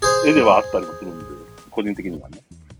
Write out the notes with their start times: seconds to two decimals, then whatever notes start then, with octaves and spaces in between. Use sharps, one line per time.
0.02 G#4 C5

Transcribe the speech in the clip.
絵ではあったりもするんで、個人的にはね。